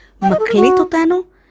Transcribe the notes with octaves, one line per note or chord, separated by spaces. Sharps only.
G5
D#5
A4
A#4
F#4